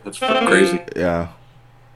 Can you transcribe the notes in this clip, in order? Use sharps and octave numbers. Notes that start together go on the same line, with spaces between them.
C4
A3
C4
A#3
F3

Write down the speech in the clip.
That's crazy. Yeah.